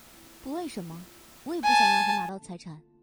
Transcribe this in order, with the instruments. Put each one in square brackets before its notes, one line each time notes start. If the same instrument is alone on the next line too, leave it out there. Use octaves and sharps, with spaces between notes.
[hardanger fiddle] G#5 A5